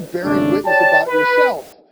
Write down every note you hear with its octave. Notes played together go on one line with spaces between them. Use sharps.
G#1 C#3 A3 D4
C#5 D5 G5 A5
B4